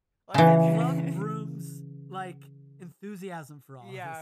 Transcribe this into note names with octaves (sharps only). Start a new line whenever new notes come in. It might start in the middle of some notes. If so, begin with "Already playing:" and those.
C#3 E3